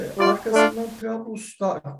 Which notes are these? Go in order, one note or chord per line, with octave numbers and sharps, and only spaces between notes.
G3 F4 D5
A3 D4 F4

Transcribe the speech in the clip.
arkasından Trablusgar,